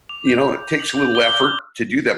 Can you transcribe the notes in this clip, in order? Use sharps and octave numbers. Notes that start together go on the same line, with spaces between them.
D6 F7
G6
D6
G6
D6 F#7
G6
D6 G7
G6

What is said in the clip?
you know, it takes a little effort to do that.